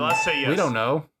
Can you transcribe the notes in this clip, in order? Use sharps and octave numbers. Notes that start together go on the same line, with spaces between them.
A5